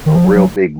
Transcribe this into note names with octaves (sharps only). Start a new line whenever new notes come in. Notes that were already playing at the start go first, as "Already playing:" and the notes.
D#3
F3
F#3
F#3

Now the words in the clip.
a real big